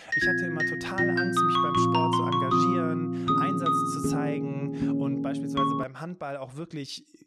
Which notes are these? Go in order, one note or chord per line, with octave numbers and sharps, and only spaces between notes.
A#6
A#2 F3 C4 F4 G#6
A#6
A#2 F3 C4 F4 A#6
G6
D#6
C#6
A#2 F3 C4 F4 C#6
A#5
C6
C#6
A#2 F3 C4 F4 D#6
D#3 A#3 C#4 G#4 D#6
D#6
D#3 A#3 C#4 G#4
D#3 A#3 C#4 G#4
D#3 A#3 C#4 G#4 C#6